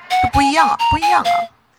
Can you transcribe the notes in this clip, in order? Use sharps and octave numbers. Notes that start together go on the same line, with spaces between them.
F#5
G#5
G#5
A#5
G#5
F5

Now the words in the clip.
不一样啊，不一样啊！